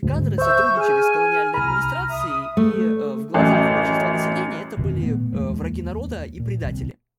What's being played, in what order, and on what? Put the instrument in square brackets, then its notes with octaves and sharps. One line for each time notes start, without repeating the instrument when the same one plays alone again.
[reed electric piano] D2 G#2
[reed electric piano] C5 E5 [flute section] C#6 E6 G6
[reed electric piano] G#4 [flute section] G#5 F6
[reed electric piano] C2 B5 [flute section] A#5 F6
[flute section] E5 D#6
[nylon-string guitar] A3
[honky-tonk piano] A1 F#2
[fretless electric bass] G1 F2 B2 D#3
A#2 A3 B3
D1 E2 G#3 A#3
A#2
D#1 C2